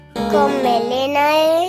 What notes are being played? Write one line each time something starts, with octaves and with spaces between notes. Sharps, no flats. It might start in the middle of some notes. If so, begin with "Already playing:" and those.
C#2 A#3
G#3
B2
G#3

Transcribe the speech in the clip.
con melena